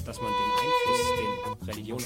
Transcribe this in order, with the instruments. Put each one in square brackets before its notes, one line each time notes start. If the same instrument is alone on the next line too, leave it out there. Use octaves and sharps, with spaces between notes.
[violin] B4